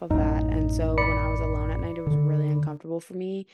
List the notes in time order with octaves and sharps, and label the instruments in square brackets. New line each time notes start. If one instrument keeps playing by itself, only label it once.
[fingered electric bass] A1 F#2 [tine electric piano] D#4
[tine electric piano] D5 B5 C#7
[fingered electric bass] D3